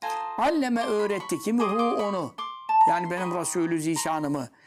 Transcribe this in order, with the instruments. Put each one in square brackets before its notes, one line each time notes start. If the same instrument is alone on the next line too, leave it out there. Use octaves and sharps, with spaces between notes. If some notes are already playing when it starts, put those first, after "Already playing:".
[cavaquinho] F4 A4 C5 D#5 G#5 A#5
C#6
C6 D6
B5
C6
B5 C#6
G#4 C5 D#5 D6
D#6
C6 D6
B5 C#6
C6 D6
A5
A#5
B5
C6
D#4 G4 A#4 D#5 B5 C#6
A#5 C6